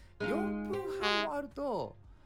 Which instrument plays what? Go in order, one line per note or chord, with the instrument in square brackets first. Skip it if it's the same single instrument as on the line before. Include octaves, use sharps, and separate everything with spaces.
[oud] G#3 D#4 F4
C4 G4
[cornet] G#3